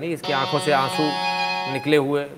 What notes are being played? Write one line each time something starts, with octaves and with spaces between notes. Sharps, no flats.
C#5 F#5
G#5